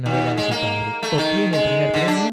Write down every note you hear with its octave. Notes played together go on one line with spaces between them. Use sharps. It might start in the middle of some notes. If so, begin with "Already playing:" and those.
D#2
G#3
A#3
A3
D#3
G#3
D3
D4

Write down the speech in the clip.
novela de su padre. Obtiene el primer premio